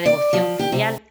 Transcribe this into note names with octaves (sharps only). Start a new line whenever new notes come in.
D5
F3
G4
C3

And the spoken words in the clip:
devoción filial